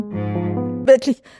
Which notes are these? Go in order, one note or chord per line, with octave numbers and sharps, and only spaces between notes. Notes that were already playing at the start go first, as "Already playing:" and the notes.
Already playing: G#3
G#2 F3
F3
B3